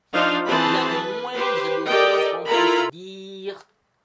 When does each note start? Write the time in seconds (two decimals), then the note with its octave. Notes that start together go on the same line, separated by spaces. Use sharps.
0.13 F3 D4 D#4 F4 C5 F5
0.46 E3 C4 G#4 C5 A5 B5
0.94 B4
1.34 G4 B4 C5
1.87 G4 A4 A#4 D5 D#5 G5
2.46 E4 F4 A4 A#4 A#5 B5